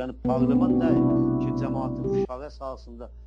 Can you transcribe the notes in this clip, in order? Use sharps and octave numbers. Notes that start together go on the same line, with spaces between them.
B2 A3 B3
C4
D4
F#4
C3 G3 E4
D4
E4
B2 A3
D3 G3 G4